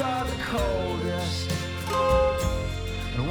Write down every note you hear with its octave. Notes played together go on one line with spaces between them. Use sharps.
G#4 A4 C5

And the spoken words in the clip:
are the coldest. And